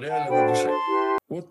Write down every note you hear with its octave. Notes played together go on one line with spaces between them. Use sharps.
F#5 A5
D4 F#4 A4 C5 G5 B5
F#5 A5
A5 C6
E4 G4 B4